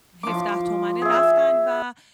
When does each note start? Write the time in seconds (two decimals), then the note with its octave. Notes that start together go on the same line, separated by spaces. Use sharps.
0.23 F3 D6
1.02 G#4 E5